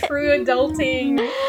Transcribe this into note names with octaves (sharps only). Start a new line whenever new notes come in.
F4
F#4
F4
D#4
C#4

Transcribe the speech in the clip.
True adulting.